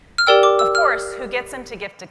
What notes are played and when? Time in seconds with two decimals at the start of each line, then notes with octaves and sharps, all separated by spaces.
0.18 F6
0.27 G4 A#4 D5 G5 E6
0.43 D6
0.59 E6
0.75 F6